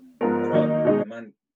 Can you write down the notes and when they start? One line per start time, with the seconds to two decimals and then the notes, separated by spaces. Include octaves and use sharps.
0.21 G#2 F3 B3 F4 A#4
0.52 D#3 F#3 A#3 D#4
0.85 B2 G#3 D#4 G#4